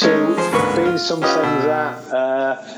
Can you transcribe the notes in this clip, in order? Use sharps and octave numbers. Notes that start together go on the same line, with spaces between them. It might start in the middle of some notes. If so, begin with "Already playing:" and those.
G#3 A3 C#4 D#4
F3 G#4 C5
A1 D2 G#2 A#3 B4 C#6
F4
C#4 F4 G4 B4 D#5
B2 E6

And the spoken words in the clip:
to being something that uh,